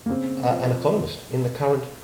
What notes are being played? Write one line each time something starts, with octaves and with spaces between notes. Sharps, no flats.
A#3
C#3 C4
F3 C4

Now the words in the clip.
uh, an economist in the current